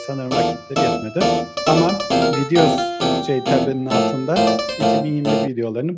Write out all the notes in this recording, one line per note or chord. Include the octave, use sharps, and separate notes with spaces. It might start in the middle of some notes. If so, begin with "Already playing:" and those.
Already playing: D5
E2 D3 F3 A#3 D5
E2 D3 F3 A#3 E5
E2 D3 F3 A#3 D5
D5
E2 D3 F3 A#3 E5
D5
D5
D5
E2 C3 F3 A#3 C5
A#4
A4
E2 C3 F3 A#3 G4
F4
E2 C3 F3 A#3 G4
E2 C3 F3 A#3
A2 F3 A#3 A4
A2 F3 A#3 C5
D5
D5
C5
A2 F3 A#3
A2 F3 A#3